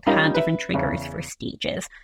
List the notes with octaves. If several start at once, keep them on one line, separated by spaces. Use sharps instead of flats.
G3 C#4 D#4 F4 A#4
B4 E5
E2 C#3